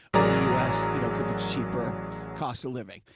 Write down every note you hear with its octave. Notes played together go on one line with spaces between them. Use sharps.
A1 F#3 G#4 A#4 D5 A#5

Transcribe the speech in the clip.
of the U.S. You know, because it's cheaper cost of living.